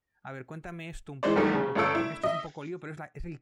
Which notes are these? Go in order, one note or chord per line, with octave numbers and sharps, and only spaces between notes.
E3 G#3 C5 D5
A#1 E2 D#3 F3 G3 A3
C#3
G1 C#4 F4 A4 E6 D7
E4
D#5 E5